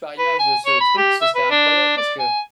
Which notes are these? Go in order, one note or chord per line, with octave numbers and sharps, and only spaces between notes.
B4
G#5
C#5
B5
G4
E5
B4
D4
D5
G#5